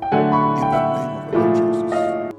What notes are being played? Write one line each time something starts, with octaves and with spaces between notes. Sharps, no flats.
G5
D3 F#3 A3 F#5 G#5
B5 C#6
G5
E5 F#5
A#2 F3 A3
D#5 F5